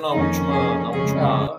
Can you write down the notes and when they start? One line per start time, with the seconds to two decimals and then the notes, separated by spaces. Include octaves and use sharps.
0.13 F2 D#3 A#3 C#4 D#4
0.52 G#4
0.91 F2 C#3 G#3 C#4 G#4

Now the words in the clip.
na última, na última